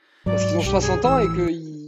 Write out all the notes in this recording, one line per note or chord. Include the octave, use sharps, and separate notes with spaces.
G#2 F#3 D5
B1 G2 G4
G#4
A1 E3 E6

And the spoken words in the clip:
Parce qu'ils ont 60 ans et que